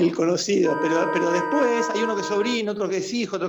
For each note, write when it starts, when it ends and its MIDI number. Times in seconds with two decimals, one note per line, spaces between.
0.63 2.53 63
0.63 2.53 70
0.63 2.53 83
0.63 2.53 91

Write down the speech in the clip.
el conocido, pero, pero después hay uno que es sobrino, otro que es hijo, otro